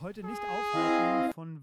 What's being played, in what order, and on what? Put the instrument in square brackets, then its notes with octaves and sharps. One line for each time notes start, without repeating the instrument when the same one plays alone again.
[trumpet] G#4
[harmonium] C4 D#5 F5 [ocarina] E4